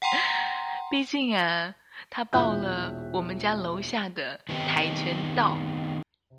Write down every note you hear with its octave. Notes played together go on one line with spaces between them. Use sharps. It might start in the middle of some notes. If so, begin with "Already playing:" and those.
F#5 G5 A#5 C6
E1 A#1 E5 F#6 G6
D#3 B3 C4 D#4 G4